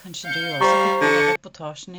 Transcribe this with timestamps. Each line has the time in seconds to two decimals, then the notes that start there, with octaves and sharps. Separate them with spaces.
0.23 F5 G6 C#7
0.61 G3 C5 F5 A#5 C#6
1.01 D3 A5 C#7